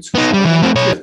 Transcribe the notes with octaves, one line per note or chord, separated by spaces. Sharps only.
B3 D#4
G3
E3
A3 C4
B1 C#5